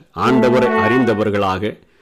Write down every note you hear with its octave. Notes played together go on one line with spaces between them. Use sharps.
A3
F#4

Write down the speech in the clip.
ஆண்டவரை அறிந்தவர்களாக